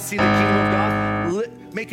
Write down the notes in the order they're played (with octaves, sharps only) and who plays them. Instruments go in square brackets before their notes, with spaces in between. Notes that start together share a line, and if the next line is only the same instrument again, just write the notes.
[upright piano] G#1